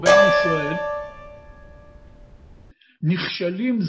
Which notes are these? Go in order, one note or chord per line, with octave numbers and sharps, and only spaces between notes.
C#5 D5 G#5 A5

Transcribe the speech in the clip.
בעם ישראל, נכשלים